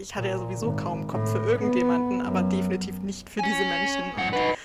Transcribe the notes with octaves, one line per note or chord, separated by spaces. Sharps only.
A#2
G#1
A2
B3
F#2
C#4 G#5
G2 F#5
D#4 B4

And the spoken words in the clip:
Ich hatte ja sowieso kaum Kopf für irgendjemanden, aber definitiv nicht für diese Menschen. Und